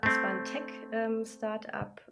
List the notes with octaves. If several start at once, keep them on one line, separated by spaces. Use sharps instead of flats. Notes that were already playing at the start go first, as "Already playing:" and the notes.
A3 C4